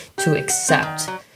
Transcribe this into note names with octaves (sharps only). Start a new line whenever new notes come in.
G4
F#5
C4
D#3
F#3